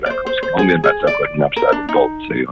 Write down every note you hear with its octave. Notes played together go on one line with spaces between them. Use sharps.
D5
C5
C5
C5
G#4
G#4
D5
A#4
D4
D#4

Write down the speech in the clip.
krekls. Nu, Un vienmēr sakot, man apstādina policija.